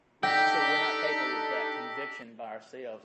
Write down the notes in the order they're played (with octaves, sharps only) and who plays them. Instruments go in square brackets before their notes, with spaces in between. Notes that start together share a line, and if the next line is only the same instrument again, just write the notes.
[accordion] D4 D#4 A4 [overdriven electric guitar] G4 [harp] G5 [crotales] E6 A#6 B6